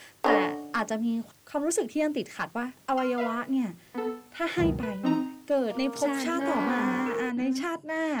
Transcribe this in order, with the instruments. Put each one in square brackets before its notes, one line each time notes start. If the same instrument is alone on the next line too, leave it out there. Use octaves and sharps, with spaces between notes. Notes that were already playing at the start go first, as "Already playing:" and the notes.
[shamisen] D3 C#4 D#5
[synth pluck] C6 F6
B4 E5 F5
B3 A4
C#2 F#2 B2 D#3
B4
C4 D#4 A#5
[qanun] A#3
[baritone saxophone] D2 [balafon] C#5
[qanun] B3 C4 G4
[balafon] A#4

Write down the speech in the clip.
แต่อาจจะมีความรู้สึกที่ยังติดขัดว่าอวัยวะเนี่ยถ้าให้ไปเนี่ย เกิดในภพชาติต่อมาอ่าในชาติหน้า